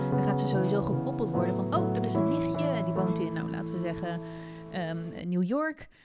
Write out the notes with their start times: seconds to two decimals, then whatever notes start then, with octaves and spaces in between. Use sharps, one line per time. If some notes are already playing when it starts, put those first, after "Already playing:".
Already playing: C#3 F#3 B3
0.11 C#3 F#3 B3
0.53 C#3 E3 B3
0.93 C#3 E3 B3
1.34 A2 F#3 B3
1.74 A2 F#3 B3
2.15 E3 C#4 E4
2.54 E3 C#4 E4
2.95 E3 A3 E4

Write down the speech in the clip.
Dan gaat ze sowieso gekoppeld worden van: oh, er is een nichtje. En die woont in, nou laten we zeggen, um, New York.